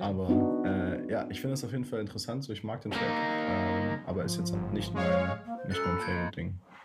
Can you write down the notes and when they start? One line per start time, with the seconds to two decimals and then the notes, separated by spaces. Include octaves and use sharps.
0.29 B3 D4 D#4 F#4
2.95 A#3 D#4
4.14 G#2 F3
4.52 G1
4.94 G#3 C#5 F5
5.44 A#3
5.56 C5
5.71 F#2 A4 F#6 A6 C#7
5.84 B5
6.00 A#2 A5 G6 G#6
6.15 D#5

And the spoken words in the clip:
Aber äh, ja, ich finde das auf jeden Fall interessant. So, ich mag den Track, ähm, aber ist jetzt nicht mein, nicht mein Favorite-Ding.